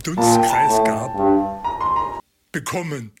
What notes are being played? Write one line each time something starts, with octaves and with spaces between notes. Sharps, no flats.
A#2 A5
G5
A5
A2
G2
A#5
C6
A#5